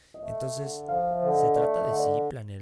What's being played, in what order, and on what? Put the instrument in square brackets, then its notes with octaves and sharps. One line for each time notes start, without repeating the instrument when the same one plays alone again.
[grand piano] D#5
[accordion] A3 [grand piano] E5
[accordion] D3
[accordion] F3 [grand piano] F5
[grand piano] E5
[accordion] D3
[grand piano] D#5
[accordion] A3 [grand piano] D5
[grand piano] D#5
[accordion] D3
[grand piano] D5